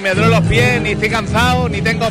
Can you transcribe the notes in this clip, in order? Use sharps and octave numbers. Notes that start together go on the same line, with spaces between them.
A1 G#2 D3 E3 F3 A#3
A1 C3 D#3 G#3
C#2
F#1 E2 B2
B1 C#3 E3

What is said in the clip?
me duelen los pies, ni estoy cansado, ni tengo